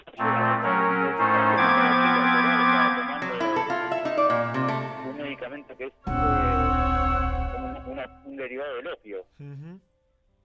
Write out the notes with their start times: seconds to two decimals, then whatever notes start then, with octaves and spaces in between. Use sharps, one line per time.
0.18 A#2 A3 C4
0.63 F#3 C#4 A#4
1.18 A2 A3 C#4 D#4 C5
1.57 F3 B3 C4 D6 G#6
3.22 F#3
3.40 E4
3.56 A4
3.70 F4
3.92 E5
4.05 D#4
4.18 D5
4.30 A#2
4.54 C3
4.68 A3
6.07 D1 A#1 C4 C#5 F#5 E6